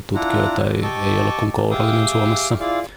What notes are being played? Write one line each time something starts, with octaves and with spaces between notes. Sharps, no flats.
D4 E4 F4 F#5 A#5
G4 D#5 A5 C#6 D6 E6
G4 G#4 E5 F5 G5 D#6
E4 F4 G#4 D5 F5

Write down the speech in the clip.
tutkijoita ei, ei ole kuin kourallinen Suomessa.